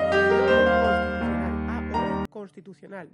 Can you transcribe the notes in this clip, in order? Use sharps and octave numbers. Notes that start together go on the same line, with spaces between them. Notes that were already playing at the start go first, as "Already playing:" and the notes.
Already playing: F2 D#3 G3 D#5 F5
G4
A#4
D#2 D#3 G3 C5
F5
F5
D#2 D#3 G3
D#2 D#3 G3 A#5